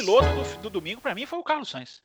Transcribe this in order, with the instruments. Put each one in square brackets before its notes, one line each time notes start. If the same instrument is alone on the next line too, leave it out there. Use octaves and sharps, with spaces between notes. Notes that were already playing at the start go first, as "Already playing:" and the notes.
[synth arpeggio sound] E2 D3 G#4 G#5 B5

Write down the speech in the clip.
piloto do, do domingo, para mim foi o Carlos Sainz.